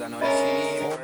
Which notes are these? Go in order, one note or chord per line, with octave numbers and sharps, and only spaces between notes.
G#3 C#4 A#4 D#5 E5 B5